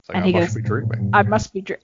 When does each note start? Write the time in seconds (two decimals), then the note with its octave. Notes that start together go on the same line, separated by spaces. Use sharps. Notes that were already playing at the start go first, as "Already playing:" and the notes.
0.14 G2
0.30 G#2
0.48 A#2
0.65 G#2 C3
0.82 A#2
0.99 G2
1.17 G#2